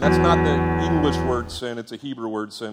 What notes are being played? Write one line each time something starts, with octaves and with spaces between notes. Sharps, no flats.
E2 F#3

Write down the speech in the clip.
That's not the English word sin, it's a Hebrew word sin.